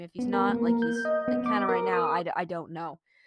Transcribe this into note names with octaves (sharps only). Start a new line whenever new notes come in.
B3
A#4
A#3
A#4
G6
D#5
B3
D6
A#4
D#6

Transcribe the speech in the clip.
If he's not, like he's like kind of right now, I, I don't know.